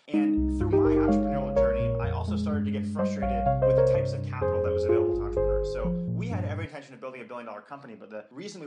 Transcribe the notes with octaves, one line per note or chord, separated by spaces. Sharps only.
G#3 D#4
C2
G2 F4
D#4 G4
G#1 G4 A#4
G4 A#4
G#3 C#5 F5
C#3
A#1 A#4 C#5
A#2
F2
G#3
G2
G2
G3 C5 D#5
A#1 C#5 F5
C3 C#5 F5
C5 D#5
C3
A#4 C#5
G2
G2
F2 G#4 C5
F2
G2 F4 G#4
G#1
G1 G#4 C5
G1
F3
A#2
G2